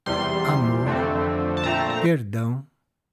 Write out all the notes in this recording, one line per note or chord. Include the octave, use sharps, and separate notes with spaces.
E2 C3 G3 C6
F2 D3 A3 C4
A5
A#2 A3 C4 A#5
A#5